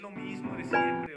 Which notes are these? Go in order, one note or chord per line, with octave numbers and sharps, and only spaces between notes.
B2 D3
D3
A2 C3
F2 F4 B4 D5 G#5 B5